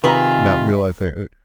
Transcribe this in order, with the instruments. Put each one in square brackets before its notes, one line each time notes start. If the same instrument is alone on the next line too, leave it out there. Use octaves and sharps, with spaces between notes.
[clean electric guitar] C3 D#3 [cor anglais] F4 [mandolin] G#4 D#5 E5 [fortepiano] B4 A#5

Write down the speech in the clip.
not realizing